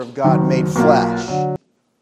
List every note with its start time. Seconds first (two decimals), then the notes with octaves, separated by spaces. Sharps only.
0.24 F#1 F#2 D#3
0.76 B1 B2 A#3 F4
1.28 D3 F#3